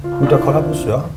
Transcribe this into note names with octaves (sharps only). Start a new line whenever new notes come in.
F4
D4
E4
C4